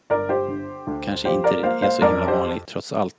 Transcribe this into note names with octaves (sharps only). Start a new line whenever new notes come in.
G1 A#4 D5
G4 C5
D3
D2
F3 G4 C5
A#4 D5
A#3 C5 F5
C5 F5
F2 A#4 D5
G4 C5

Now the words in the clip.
kanske inte är så himla vanlig trots allt.